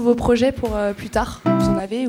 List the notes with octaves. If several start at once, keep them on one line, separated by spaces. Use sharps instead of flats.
C3 G3 E4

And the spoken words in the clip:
vos projets pour plus tard? Vous en avez